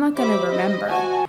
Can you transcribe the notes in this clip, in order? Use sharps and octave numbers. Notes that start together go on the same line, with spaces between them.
G4 C5 E5 B5 D6
C5 D#5
F#4 G#5 A5